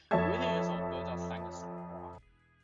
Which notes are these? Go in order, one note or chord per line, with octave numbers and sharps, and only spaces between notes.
F2 A4 C#5 E5 A5 G#6